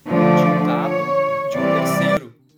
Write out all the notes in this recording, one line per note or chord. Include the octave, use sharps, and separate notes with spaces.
D3 F3 A3 D5
C#5
C3 E3 G3 D5